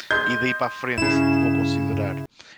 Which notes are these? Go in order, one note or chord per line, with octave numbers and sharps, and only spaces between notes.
D#5 C6 G6
G2 C#3 E4 E7